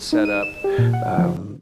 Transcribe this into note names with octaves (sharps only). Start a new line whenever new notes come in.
D#4
D#7
E7
G4
A#2
F#5
F3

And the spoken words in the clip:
set up. Um,